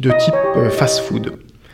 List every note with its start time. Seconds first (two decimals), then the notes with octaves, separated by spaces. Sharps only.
0.10 E4 D#5
0.33 C#5
0.44 G4
0.55 D5
0.77 E4 D#5
1.11 E4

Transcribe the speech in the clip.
de type fast-food.